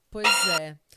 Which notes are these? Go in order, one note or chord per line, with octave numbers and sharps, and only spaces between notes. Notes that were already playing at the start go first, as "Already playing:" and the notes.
F6